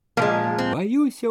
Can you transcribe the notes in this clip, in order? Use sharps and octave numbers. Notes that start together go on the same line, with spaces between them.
A#2 F3 G#3 A#3
C4